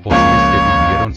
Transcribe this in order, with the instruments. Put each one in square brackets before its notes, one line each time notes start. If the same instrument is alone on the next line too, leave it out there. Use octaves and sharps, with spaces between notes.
[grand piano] C#2 C#3 F3 A#3 F4 [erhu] C#5